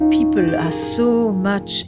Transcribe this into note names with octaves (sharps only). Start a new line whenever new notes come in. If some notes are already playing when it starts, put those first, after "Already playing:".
Already playing: C#4 D#4 F4
G4
G4
G#4
A#4
G#4
G#4